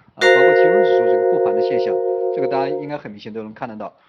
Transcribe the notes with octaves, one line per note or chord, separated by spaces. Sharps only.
F#4 A#4 C5 F5 A#5